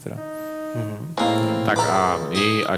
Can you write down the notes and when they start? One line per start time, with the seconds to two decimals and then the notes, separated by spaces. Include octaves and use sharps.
0.17 D#4
1.18 A2 G#3 A#3 C4 D#4
1.76 C#2 A4 B4 A#5 B5 D6
2.35 D#4 G4 G#5